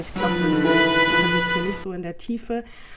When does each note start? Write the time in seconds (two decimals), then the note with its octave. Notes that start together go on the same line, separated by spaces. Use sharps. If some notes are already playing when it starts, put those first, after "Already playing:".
0.16 F#3 B4
0.28 F3
0.41 D#3
0.52 D3
0.65 E3 B4
1.11 F3